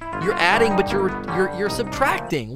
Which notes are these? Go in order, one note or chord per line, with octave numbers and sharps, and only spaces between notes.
E4
G1 F4
F#4
F4
G2 D3 G3 E4
D#4
G1 A#3
B3
G2 D3 G3 C#4
C2 D#4
D#4
D4
A#2 F3 A3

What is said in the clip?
You're adding, but you're you're you're subtracting.